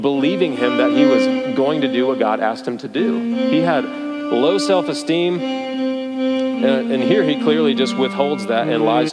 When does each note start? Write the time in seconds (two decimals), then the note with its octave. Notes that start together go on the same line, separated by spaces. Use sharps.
0.14 C4
0.54 D4
0.95 C4
1.34 C4
2.95 A#3
3.35 C4
3.76 D4
5.37 C4
5.77 C4
6.17 C4
6.57 A#3
6.98 C4
7.38 A#3
7.78 G3
8.59 D#3